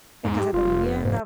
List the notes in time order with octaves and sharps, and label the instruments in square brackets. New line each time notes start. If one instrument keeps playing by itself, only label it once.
[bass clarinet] E2 [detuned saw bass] G#2
[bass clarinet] G4
[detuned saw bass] F1 [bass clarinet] F4
[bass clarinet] G#2